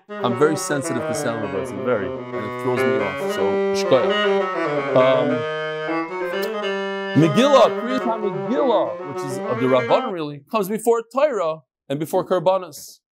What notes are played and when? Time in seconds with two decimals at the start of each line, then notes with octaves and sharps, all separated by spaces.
0.09 G#3
0.20 G3
0.30 F#3
0.41 G3
0.54 F#3
0.69 F3
0.84 E3
0.98 D#3
1.13 D3
1.28 D3
1.43 C#3
1.54 C3
1.66 B2
1.76 C3
1.88 B2
2.02 C3
2.17 B2
2.32 B2
2.76 C3
2.99 C#3
3.21 G3
3.30 G#3
3.38 G3
3.85 F3
3.93 F#3
4.02 G3
4.10 G#3
4.25 G3
4.40 F#3
4.55 E3
4.66 D3
4.76 C#3
4.88 C3
4.99 C#3
5.13 D3
5.29 D#3
5.88 E3
6.10 F#3
6.21 F3
6.32 G3
6.43 A3
6.54 G#3
6.62 G3
7.22 G#3
7.66 G3
7.77 G#3
7.89 G#3
8.00 F#3
8.06 F3
8.11 F#3
8.21 F#3
8.32 G3
8.45 F#3
8.55 E3
8.70 E3
8.85 F3
8.99 F#3
9.15 F#3
9.29 G3
9.45 A3
9.56 A#3
9.67 A#3
9.78 A#3
9.88 C4